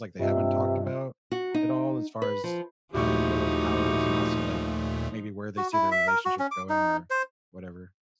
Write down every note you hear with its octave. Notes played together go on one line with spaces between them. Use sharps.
G2 C3 F4 D#5 E5
F#4
D#4
B4
F3
D#2 A#2 F3 A3 D#4 E4 F#4 G4
F#4
E4
E5
A#4
F#4
C#4
D6
D#4
C5